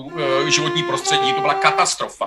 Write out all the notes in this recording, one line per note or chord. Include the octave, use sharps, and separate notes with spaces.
F4
G4
G4